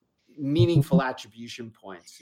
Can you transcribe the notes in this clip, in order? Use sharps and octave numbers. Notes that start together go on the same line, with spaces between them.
A#2
C#3
F3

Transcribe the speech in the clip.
meaningful attribution points.